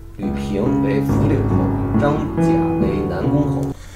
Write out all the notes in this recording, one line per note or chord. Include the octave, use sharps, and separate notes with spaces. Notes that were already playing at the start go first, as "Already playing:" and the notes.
C#2
C#3
G#1
F#2
A2
E3
D2
C#3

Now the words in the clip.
吕平为伏柳侯，张甲为南宫侯。